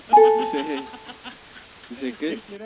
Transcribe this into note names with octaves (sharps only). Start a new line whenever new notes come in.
A4 G#5